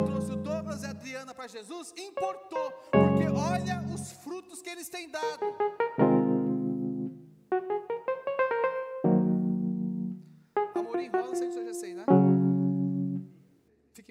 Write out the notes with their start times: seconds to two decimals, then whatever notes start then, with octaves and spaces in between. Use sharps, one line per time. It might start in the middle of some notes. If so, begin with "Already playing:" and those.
Already playing: F#2 D#3 G#3 C5
2.17 C#5
2.56 C5
2.93 F#2 C#3 G#3 C#5
5.23 A#4
5.42 G#4
5.60 G#4
5.80 A#4
5.98 C3 D#3 G#3 C4 F4 A#4
7.52 F#4
7.70 G#4
7.90 A#4
8.08 C5
8.27 C#5
8.39 C5
8.51 A#4
8.64 C5
9.04 D#3 F#3 A#3
10.57 G#4
10.76 F4
10.94 F4
11.14 F#4
11.33 F4
12.08 C#3 F#3 C#4